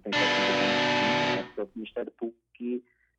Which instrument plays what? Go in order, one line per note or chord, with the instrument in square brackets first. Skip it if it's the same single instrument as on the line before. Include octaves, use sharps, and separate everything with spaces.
[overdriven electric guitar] B2 D4